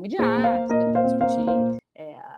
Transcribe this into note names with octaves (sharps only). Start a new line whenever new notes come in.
A#2 G#4 C5
A#3
C5 F5
A#3
A#2 A#4 D#5
A#2
C5 F5
C4
A#3 C5 F5
A#3
C5 F5
A#2